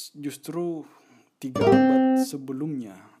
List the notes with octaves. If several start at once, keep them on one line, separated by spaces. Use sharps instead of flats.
D5
A#4
G4
C4